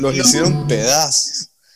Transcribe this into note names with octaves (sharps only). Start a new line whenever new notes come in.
B3
E4
D3